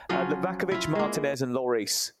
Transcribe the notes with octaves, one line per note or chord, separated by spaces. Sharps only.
F3 F#3 C#4 F4
E4 F4
G#3 A#3